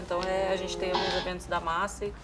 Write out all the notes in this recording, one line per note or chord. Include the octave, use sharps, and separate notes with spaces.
F3 G#4 A#5
A3 C#4 G5 G#5 A#5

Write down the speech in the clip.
Então é, a gente tem alguns eventos da massa.